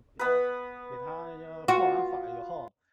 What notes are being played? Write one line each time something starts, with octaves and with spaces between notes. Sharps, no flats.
B3 B4
F4 F#4